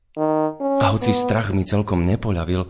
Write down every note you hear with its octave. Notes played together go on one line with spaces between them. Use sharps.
D#3
C#4
B3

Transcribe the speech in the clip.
A hoci strach mi celkom nepoľavil,